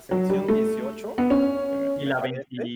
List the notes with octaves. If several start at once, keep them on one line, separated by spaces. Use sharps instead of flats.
F#3
G3
A3
B3
C#4